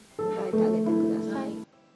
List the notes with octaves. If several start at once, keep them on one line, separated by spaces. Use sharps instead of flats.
A4
A3
E4